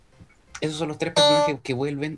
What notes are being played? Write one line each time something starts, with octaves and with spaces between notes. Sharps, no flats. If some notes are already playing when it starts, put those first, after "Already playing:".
D4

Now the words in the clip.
esos son los tres personajes que vuelven.